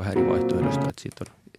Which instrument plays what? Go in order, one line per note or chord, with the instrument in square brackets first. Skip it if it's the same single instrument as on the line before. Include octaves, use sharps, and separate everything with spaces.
[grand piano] A#2 F#3 C4 F#4
F2 C#3 A3 C#4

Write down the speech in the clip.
vähän eri vaihtoehdosta, että siitä on